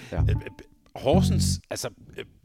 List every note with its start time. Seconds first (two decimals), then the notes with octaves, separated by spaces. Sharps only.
0.17 G#1 D2
0.35 D4
1.13 F1 C#3 F#3 A#3